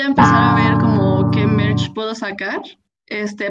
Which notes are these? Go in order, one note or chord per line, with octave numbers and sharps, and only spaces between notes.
F#2 A#2 D3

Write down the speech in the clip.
a empezar a ver como qué merch puedo sacar. Este,